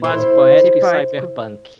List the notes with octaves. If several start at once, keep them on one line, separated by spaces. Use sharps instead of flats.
E4 C5